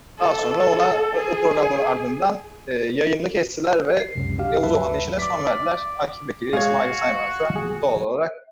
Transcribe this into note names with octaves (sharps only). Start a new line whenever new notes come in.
A4
G#4
C7
C#2 F#2 C3
D4 F#4 G4 F5
D2 G2 F#3 B4 E5 A5
D5 D6 B6
G#3 F#4 G#4 C#5 F5 G#6
G#4